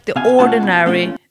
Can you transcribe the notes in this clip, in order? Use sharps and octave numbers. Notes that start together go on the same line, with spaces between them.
B2 F5 G#5
A3 C#4 F4 F#5 A5
B2
A3 C#4 F4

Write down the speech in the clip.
the ordinary